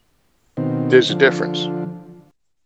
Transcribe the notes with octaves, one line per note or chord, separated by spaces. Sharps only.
B2 D#3 C4
D3 F3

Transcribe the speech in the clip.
There's a difference.